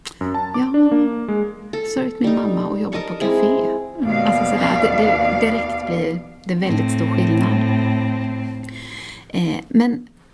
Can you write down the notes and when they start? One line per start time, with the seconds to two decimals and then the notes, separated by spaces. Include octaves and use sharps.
0.21 F#2
0.34 A5
0.54 D6
0.74 D4
0.91 A#3
1.28 G#3
1.73 A4
2.24 G3 D#4
2.92 A#4 D#5 A5 C#6
3.21 G#3 C4 E4 G#4
4.03 D#2 B2 D5 F5
6.61 A2 C4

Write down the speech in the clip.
Ja, sörjt min mamma och jobbat på café. Mm. Alltså sådär, det, det, direkt blir det väldigt stor skillnad. Eh, men